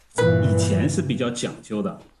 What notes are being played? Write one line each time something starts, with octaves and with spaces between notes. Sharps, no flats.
G2 A#2 E3 B4